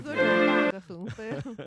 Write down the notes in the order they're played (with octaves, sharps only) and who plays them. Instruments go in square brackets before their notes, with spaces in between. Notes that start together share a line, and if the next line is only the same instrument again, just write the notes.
[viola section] F3 A3 D4 C5